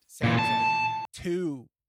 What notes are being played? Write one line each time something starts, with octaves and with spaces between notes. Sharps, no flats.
A#2 E3
A5